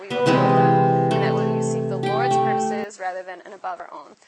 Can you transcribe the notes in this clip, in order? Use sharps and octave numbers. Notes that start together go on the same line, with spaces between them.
B3 B4
C3 E3 G#3 C4
A3
G4 G5
A3